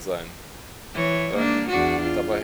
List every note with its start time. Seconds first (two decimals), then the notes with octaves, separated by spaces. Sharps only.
0.94 E3 C#5
1.35 A#3 D4
1.69 E2 D4 F#4
2.02 F4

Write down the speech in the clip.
sein. Ähm, da war